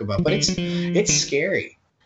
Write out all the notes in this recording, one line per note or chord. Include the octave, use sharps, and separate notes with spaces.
F3
D3
F#3
F3
D3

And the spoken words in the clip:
about, but it's, it's scary.